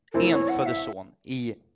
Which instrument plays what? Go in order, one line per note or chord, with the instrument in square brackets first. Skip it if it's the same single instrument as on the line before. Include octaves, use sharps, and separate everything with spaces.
[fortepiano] E3 A3 C4 E4 [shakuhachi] A#4
[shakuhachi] C#5
F#5
E5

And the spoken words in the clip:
enfödde son i